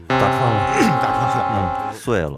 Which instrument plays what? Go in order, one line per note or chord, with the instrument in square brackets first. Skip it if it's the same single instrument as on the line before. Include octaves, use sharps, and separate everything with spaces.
[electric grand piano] C3 [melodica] C4 C#4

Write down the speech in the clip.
打穿了，打穿了，打穿了。碎了。